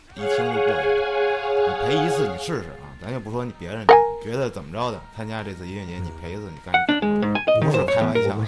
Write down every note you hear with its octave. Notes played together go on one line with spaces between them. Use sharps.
G#4 C#5 F5 F#5 G#5
A#4 F#5 G#5
F#5
D4
G#3
G#2
G#5
D#5
D#3
C5
C#5
E2
A#4